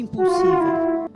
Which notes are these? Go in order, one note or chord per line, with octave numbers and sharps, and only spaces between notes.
F#4
F4
F#4
F4
E4